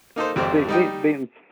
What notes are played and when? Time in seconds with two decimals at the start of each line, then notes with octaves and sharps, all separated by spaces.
0.16 A#3 D#4 A4 C5
0.36 G#1 F2 G4 C5 D5
0.69 G3 D#4 G5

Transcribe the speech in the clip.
They they they